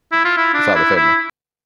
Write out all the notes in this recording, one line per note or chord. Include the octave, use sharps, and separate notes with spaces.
E4
F4
E4
D4
E4
E4